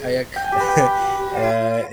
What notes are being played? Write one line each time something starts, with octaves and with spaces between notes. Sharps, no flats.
G5
G#5
G4
B4
G5